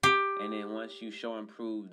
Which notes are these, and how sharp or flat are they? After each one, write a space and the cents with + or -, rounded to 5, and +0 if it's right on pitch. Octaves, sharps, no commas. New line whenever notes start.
G4 +10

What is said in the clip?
And then once you show and prove